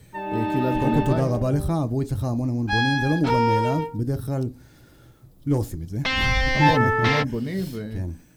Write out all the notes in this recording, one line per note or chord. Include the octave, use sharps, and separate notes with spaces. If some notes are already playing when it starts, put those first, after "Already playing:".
G3 D#4 A5
G#5
A#4
C4
A5
A4
A#3 C4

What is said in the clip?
אה, קהילת קודם בוני כל בית. תודה רבה לך, עברו אצלך המון המון בונים, זה לא מובן מאליו, בדרך כלל לא עושים את זה. המון, המון בונים, כן.